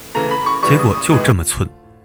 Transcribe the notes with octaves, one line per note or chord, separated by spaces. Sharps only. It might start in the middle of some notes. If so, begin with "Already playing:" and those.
C#3 E3 A3 A#5
B5
C#6
C#3 E3 G3 C#6
D#6
D#6
A2 E3 G#3 D#6